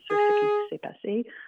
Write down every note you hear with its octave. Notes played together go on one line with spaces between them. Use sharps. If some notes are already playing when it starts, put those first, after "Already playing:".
G#4